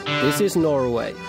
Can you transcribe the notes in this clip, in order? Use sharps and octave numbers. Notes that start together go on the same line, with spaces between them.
D3